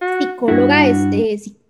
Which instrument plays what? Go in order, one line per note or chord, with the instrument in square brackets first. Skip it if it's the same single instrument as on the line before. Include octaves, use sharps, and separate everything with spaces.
[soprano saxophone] F#4
[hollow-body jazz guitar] G2 E4 [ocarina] D4 [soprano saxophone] F#4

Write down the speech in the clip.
psicóloga, es, eh,